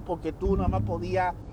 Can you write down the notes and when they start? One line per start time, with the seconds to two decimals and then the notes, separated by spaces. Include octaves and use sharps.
0.45 F#3
0.56 F#2
0.67 G#2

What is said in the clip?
porque tú nada más podías